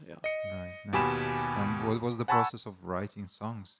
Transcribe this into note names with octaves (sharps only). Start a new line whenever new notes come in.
D#5 C#7
D#2 B2 G4 G#5 B5 E7
F#5 G#5 A5 B5 C#6 E6